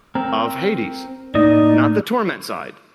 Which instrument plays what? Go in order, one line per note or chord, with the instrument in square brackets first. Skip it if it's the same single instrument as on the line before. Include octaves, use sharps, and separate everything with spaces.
[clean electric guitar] C4 A#4
[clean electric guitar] A2 A#3 D#5 [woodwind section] D#4 [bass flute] D5